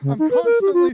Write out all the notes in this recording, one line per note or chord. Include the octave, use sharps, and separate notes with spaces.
C#3
D#4
B4
A#4
G4
F4